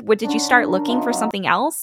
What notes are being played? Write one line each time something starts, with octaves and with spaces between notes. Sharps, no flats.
D3 C#4 D4
A#4
F3 A3 C4 D#4
F#3